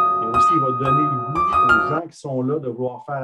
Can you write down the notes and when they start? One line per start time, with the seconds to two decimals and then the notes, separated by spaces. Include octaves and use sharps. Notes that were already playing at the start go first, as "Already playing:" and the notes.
Already playing: D#6
0.34 D#6
0.85 D#6
1.35 D6
1.53 D#6
1.69 F6